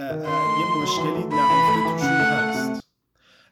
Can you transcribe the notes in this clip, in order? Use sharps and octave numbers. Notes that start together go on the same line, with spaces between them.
D#3
D#3 C6
A3
D#3
F#3
E3
A3
A3 B5
E3
A3
E3
C#3 F#5
A3
A3
C3